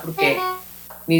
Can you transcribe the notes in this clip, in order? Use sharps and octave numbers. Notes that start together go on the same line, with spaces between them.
G4
A#4
F4
F#4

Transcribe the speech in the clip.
porque ni